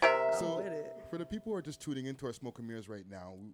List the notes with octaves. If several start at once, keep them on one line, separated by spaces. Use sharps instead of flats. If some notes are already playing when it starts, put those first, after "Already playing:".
C3 A#4 E5